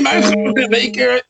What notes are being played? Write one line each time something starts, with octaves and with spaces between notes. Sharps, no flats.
G#3 A4 D#5